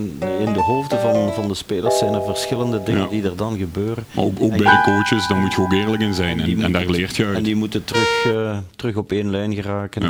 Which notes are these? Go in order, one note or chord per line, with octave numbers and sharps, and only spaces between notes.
F#3
G#3
A5
G3
F3
E4
G4 B4 D#5 E5 G#5
G5 G#5 B5 F#6 G6
A#4